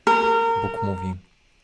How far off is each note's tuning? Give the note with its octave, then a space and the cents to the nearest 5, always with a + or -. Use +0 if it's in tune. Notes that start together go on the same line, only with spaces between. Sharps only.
A#4 -25